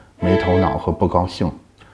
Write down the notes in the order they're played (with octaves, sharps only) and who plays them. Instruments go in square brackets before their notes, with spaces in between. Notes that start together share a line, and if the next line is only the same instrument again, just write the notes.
[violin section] E4 A4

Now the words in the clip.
没头脑和不高兴。